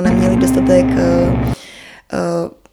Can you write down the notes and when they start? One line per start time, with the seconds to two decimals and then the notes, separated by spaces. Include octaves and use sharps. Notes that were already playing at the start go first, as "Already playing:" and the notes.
0.05 A3
0.09 C2 A#2 A#3
0.38 C4
1.24 C2 A#2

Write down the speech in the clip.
neměli dostatek uh, uh,